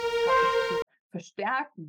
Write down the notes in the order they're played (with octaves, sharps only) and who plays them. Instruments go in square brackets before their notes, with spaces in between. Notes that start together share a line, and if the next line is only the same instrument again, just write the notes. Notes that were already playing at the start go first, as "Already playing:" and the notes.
Already playing: [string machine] A#4
[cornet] C5